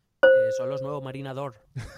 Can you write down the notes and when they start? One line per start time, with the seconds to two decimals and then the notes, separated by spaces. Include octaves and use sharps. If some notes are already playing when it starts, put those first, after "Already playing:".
0.23 C5